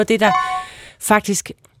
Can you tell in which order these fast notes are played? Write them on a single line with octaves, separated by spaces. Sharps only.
A6 F#5 C6 C#6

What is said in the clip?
af det, der faktisk